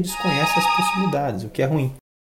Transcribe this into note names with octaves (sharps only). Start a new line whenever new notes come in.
G#5 A#5 D#6